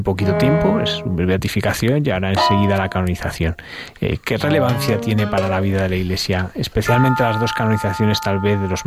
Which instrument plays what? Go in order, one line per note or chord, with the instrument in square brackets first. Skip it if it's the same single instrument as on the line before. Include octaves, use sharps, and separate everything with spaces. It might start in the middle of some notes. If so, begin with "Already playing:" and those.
[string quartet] E2 G#3
[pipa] F4 D#5 A5 B5
[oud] G2
C#3
A#3
G#3
C#5
[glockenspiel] A5 D#6 F6 A6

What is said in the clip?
poquito tiempo, es su beatificación y ahora enseguida la canonización. Eh, ¿Qué relevancia tiene para la vida de la Iglesia, especialmente las dos canonizaciones tal vez de los